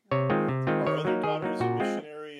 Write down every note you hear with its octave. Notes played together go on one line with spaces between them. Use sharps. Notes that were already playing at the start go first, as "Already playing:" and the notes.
C3 C#5
D#3 G#3 C4 F4
C3
D#3 G#3 C4 F4
D#3 C#5
F#3 A#3 D#4
D#3 G#4
F#3 A#3 D#4
A#2 F#4
G#3 C4 F4